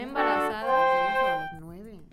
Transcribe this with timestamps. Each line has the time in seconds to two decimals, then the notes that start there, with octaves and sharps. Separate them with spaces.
0.16 D4 F#4 A4
0.64 C5 G5